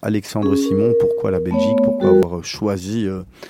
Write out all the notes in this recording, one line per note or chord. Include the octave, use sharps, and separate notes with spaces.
C#4 G#4
A#4
A3 B3 C#5
G3 F#4 A4 A#4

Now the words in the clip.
Alexandre Simon, pourquoi la Belgique? Pourquoi avoir choisi